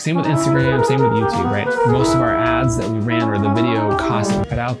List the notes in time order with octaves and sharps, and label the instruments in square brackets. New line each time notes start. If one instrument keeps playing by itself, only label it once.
[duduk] C#4
D#4
E4
E4
B4
B4
G#4
A#4
G#4
A#4
A#4
G4
A#3
B3
B4
A#4
G#4
E4
E4
C#4
C#4
C#4
E4
C#4
D#4
G4
E4
G#3
G3